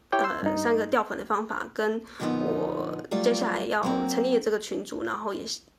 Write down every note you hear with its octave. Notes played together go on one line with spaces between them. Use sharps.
E4 G4 C#5 G5 D6
C6 E6
G2 D#4
A#2 D3 F3 A3 B3 D#4
F#3 G3 A3 F4 D5
F#3 A#3 C4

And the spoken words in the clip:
呃三个掉粉的方法，跟我接下来要成立的这个群组，然后也是。